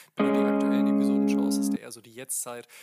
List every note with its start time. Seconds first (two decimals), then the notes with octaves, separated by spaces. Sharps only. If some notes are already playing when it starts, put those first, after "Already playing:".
0.20 G#3 C#4 G#4 D#5